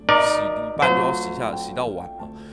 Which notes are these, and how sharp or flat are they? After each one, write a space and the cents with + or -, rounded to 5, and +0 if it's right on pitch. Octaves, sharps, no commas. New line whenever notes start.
D#4 -20 A#4 +30 D5 +0
F#3 -25 C5 -45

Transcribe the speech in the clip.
洗一半就要洗下洗到碗嘛，